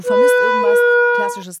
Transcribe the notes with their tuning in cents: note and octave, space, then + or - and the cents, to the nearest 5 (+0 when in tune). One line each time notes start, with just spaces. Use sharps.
B4 +5
B4 -45